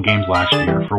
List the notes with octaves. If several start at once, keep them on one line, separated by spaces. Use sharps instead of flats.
E5
D#5 B5 F6
D3 G#4 D5 A6 E7
E3 G3